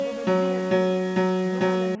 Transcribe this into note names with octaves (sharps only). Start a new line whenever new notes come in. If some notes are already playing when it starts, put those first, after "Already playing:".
Already playing: C#4
F#3
F#3
F#3
F#3